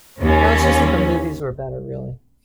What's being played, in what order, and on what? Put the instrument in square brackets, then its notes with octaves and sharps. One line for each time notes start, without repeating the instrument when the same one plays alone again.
[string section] D#2 C#4